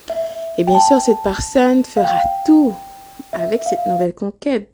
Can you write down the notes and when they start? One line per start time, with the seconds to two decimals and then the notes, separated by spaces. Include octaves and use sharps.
0.10 E5
0.67 G5
0.75 A5
1.97 F5
2.04 G5
3.33 E5
3.66 F5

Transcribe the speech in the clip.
Et bien sûr, cette personne fera tout avec cette nouvelle conquête.